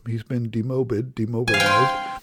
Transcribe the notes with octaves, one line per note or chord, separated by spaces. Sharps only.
G#5
F5
G5
C6